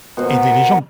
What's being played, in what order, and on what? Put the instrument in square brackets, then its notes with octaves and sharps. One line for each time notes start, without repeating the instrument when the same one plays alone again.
[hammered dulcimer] B2 A#4 C5 F#5